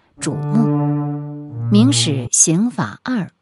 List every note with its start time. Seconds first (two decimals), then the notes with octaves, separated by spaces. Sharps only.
0.19 D3
1.51 A#2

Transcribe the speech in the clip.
瞩目。《明史刑法二》